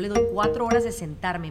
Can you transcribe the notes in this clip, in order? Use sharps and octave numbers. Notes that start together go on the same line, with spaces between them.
A#3
D#3
A#3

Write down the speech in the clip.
le doy cuatro horas de sentarme,